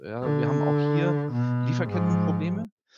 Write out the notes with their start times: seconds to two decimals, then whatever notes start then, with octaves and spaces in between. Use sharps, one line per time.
0.22 D3
1.32 B2
1.89 G#2 F3